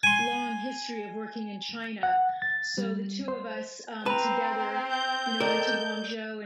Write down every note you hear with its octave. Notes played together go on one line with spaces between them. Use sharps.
G#5 C6
F#5
A6
G3
C5
C4 B4 A5 A#5
G6
A4 A#4 D5 D#5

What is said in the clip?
long history of working in China. So the two of us um, together, you know, went to Guangzhou